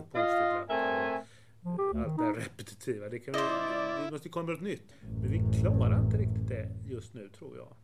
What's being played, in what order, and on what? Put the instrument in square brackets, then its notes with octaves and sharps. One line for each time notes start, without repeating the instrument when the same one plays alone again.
[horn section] F4 D#5 F5
A3 C4 A#4 E5 G#5
[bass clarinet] F3
G4
D2
D#3
D#4
[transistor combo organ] E4 [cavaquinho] C5 D#5 [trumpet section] D5
[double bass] A1 F#2